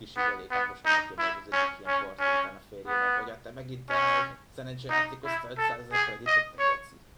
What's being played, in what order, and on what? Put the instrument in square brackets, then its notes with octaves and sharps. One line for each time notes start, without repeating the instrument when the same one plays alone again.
[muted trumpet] B3
B3
D#4
E4
C#4
C#4
C#4
B3
C#4
D#4
E4
A4
G#4
D#5
C#5